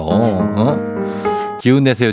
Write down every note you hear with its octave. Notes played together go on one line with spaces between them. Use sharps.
G#2
G#2
A#3
G3
G#4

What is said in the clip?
어? 기운 내세요.